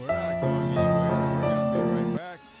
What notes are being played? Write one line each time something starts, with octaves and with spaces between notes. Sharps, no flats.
F2 E5
C#3 F3 A3
F2 D#5
C#3 F3 A3
A2 D5
F3 A#3